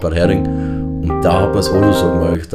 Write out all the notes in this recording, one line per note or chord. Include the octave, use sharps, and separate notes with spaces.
D#2 D#3 C4
G4
C5
A#4
C5
D#5
C4 C5
A#4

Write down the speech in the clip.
Bad Hering. Und da hat man es auch nur so gemerkt.